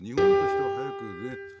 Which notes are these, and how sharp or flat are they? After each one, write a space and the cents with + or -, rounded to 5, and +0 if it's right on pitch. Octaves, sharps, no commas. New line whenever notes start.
G4 +15